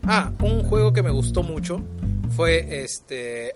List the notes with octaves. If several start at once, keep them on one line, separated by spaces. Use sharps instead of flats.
F#3
F#1
D#1
B2
A#1
C#3
F3
F2
G1
A#2
D2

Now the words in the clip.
Ah, un juego que me gustó mucho fue este.